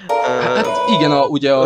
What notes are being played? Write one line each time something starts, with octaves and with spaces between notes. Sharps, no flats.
A4 A#4 D5 F5 A5
A#4 B4 C#5 E5